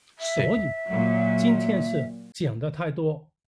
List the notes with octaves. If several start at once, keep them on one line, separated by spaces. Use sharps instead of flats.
E5
A#2 F#3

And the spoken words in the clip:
所以今天是讲的太多，